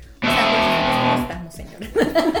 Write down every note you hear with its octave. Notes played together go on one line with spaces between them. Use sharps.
B2 E5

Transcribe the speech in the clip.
O sea, por eso estamos como estamos, señor.